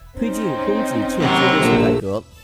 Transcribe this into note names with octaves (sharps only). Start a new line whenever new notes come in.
C4 C#4 D#4
D#2 C3 F#3
A#1 A3 E6